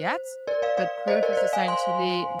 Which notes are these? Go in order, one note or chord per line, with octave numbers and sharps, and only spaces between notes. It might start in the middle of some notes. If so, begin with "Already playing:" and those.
Already playing: C5
A#4 D5
D5 F5
D5 F5
C5 D#5
A#4 D5
D5
C5
F5 G#5
G#5 C6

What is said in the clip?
yet, but Proof is essentially a